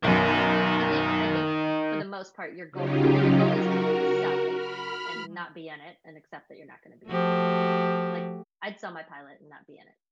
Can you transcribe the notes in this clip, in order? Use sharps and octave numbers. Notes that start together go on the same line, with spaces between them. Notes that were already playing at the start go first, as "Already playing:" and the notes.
B1 F#2 D#3 D#4
C#3 F#3 C#4 D#4 F4 G4
F#4 A#4
B5 F6
F3 A3 F#4 G4